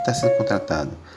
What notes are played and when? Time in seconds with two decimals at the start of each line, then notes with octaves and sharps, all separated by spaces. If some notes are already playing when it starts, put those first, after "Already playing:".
Already playing: F5
0.23 C#5